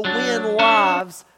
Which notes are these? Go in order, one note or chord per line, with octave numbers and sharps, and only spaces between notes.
F#3 D4
C#4 D4 C#5 E5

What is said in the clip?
win lives